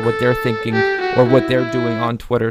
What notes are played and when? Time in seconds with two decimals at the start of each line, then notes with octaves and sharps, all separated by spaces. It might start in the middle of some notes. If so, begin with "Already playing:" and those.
Already playing: A4
0.72 G4
1.00 F#4
1.28 E4
1.57 E4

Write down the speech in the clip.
what they're thinking or what they're doing on Twitter.